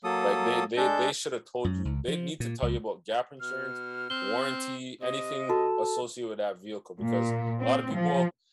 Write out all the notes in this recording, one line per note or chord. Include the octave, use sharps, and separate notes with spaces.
F#3 A#3 A4 D#6
G#3 D4 A4 G6
F#2
C#2
F3
A#2
C#2
B2 F6
C4 G7
C3 D#5
F#4 A4
A#2
C4
F3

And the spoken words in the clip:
Like they they they should have told you. They need to tell you about gap insurance, warranty, anything associated with that vehicle, because a lot of people